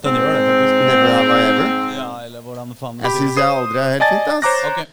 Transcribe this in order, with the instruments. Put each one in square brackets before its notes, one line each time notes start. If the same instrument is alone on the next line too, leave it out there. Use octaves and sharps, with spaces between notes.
[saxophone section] G#2 C4
[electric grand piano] G4 B5
C5 D#6 C7
D5 D#5 G#5 A5 A6
C5 C#5 A#5 D6 F#6 A#6